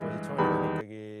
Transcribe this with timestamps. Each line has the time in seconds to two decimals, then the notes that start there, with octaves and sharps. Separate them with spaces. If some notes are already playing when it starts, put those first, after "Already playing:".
Already playing: G2 E3 G#3
0.38 E2 D#3 G3 B4 B5